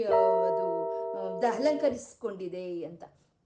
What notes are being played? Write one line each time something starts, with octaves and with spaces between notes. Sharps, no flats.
G4 A#4 E5 A#5